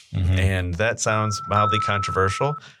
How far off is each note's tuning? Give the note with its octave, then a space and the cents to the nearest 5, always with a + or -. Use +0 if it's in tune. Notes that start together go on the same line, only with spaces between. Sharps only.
E6 +25
E6 -15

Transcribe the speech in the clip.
Mm-hmm. And that sounds mildly controversial,